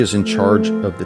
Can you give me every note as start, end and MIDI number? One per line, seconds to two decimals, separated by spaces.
0.23 0.86 57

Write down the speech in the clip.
is in charge of the